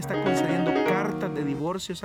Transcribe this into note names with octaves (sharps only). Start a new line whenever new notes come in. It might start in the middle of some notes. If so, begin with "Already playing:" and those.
Already playing: C#2 C#3 A#3
D#4 G#4
C#4 F#4
D#4
C#4 F#4
D#4
C#4 F#4
D#4 G#4
D#3 F#3 A#3 F#4 A#4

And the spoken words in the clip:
está concediendo cartas de divorcios